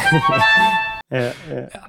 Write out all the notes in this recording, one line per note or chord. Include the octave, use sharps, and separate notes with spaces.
G5
A#5
C#6
E5
A5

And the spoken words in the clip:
ja, ja, Ja.